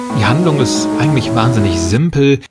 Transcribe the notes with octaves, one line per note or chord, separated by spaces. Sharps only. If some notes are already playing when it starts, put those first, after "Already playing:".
Already playing: B3
A2
E3 D#4
F#3
G#3 D#4
A2
A3
D#2
C#4 E4
B2
G#3 E4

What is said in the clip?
Die Handlung ist eigentlich wahnsinnig simpel.